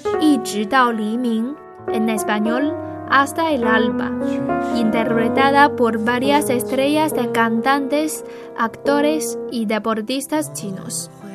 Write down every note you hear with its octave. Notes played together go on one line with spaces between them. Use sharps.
G#4
F#4
F#4
F4
D#4
B3
B3
C#4
F4
D#4
D#4
B3
A#3
G#3
A#3
A#3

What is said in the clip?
Yi Dao Li Ming, en español, Hasta el alba interpretada por varias estrellas de cantantes, actores y deportistas chinos.